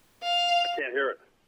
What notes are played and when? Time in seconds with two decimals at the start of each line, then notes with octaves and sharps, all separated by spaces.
0.23 F5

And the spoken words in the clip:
I can't hear it.